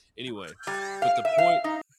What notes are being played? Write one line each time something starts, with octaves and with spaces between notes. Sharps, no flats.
G3
F5
E5
F5
D#4